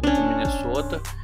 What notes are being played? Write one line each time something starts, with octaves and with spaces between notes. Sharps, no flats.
C#4 D4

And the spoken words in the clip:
o Minnesota.